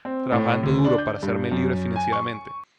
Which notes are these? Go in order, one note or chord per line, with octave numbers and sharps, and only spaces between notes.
C4
A2
D2
D4
G6
G2
F#2
G#5
C#6